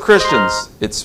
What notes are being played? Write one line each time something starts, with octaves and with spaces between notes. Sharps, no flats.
C5 D#5 A#5 C6 F6